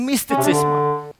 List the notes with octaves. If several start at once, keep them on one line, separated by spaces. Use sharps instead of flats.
C#4
C3
D4
D3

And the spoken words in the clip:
misticismā